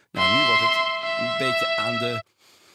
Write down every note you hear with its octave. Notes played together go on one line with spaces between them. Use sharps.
E5 C6
E5